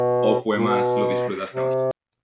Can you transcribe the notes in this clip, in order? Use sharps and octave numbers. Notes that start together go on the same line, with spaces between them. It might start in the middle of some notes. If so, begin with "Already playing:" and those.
Already playing: B2
A#2
B2
C3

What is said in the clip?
¿O fue más, lo disfrutaste más?